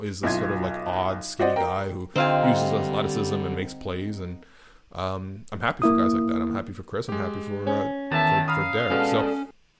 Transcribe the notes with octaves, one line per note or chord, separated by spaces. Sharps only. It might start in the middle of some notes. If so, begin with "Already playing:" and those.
B1 E4 F4 G#6
F#4 C5 D5 D#5 F#5
A#4 G5 A#5
D3 C4 D#4 F4 G4 F5 G#5
G3 A#4 F#5
A#3 E4 D#6
G#3 G4
C#4
E2 D#3 E5 A5
F5 A#5 B5 D#6
B2 G#3 B3 C#4 D4 A4